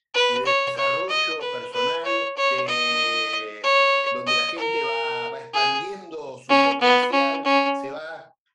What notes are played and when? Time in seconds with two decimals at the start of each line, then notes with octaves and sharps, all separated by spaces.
0.14 B4
0.46 C#5
0.78 C#5
1.09 D#5
1.41 B4
1.73 B4
2.05 C#5
2.37 C#5
2.68 D#5
3.63 C#5
4.27 D#5
4.58 A#4
5.54 G#4
6.49 C#4
6.81 B3
7.13 C#4
7.45 C#4